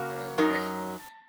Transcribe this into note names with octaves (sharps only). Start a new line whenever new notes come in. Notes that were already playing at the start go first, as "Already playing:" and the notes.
Already playing: C#3 A#3 F#4 A#4
F#2 F#3 D#4 A#4